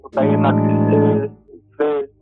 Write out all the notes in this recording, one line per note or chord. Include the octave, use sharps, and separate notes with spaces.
A2 E3 F#3 G#3 D4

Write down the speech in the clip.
tutaj jednak e,